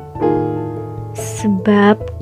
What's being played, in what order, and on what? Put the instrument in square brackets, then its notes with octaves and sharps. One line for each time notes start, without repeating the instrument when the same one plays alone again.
[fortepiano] D#3 A#3 F4 G#4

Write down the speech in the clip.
Sebab